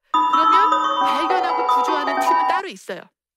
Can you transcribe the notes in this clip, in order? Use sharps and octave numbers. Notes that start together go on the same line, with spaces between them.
D#4 B5 D#6
C#6 E6
D#4
B5 D#6
C#5 D#6
C#6
C#4 B5
A5 C#6
B4 F#5 A5
G#5 B5
B4
B5 D#6
F#4 A5 C#6
E5 G#5
C#4
G#5 B5